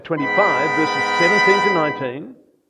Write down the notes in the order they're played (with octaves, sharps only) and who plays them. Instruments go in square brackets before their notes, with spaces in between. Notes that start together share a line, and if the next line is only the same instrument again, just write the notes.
[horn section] G#2 B3 G5 B5